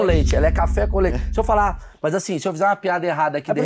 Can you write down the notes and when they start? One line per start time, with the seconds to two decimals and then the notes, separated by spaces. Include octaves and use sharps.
0.09 E1 C2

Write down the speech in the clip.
com leite, ela é café com leite. Deixa eu falar, mas assim, se eu fizer uma piada errada aqui é de por